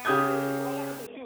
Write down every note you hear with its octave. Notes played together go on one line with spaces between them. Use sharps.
C#3 G4 D#6 G6 G#6